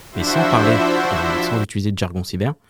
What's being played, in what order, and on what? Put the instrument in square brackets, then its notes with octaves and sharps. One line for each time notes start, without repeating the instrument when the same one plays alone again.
[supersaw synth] F3 D4 E4 F#4 C5 E5